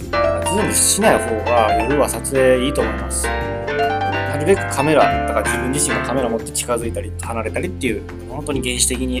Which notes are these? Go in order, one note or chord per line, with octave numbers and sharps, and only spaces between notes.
E3 A#3 D5
E5
A#5
E3 A3 C4
A#2 A3 C4
E3 G3 A5
G5
F5
A5
A2 E3
E3 G3 C4
A2 F3 C4
A#2 G3 A#3 A#4
D3 A3 C4 A4
F5
G5
G5
A2 E3 G3 C4 A#5
A#2 F3
A5
D3 A3 C4 F5
A#2 F3 C4
C3 F3 A3 C4